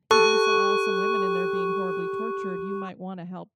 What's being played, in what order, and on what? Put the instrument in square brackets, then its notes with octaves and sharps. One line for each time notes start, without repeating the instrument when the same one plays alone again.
[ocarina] G4 [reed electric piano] A4 [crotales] C#6 F#6